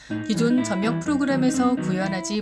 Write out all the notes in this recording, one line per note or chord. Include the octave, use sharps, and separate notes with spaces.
A2 D#4
E3 G3 B3
D#4
A2 E4
E3 G3 B3
F#2 D#4
D#4
D#3 F#3 B3
C4
D#4
F#2 C4
D#3 F#3 B3 D#4
E2 E4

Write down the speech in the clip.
기존 점역 프로그램에서 구현하지